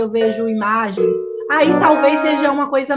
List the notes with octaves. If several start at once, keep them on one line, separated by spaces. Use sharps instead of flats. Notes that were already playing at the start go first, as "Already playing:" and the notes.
C5 E5
F#4 A4 A#4
B2 F#3 D4 C#5
C#4 D#4 E5 G#5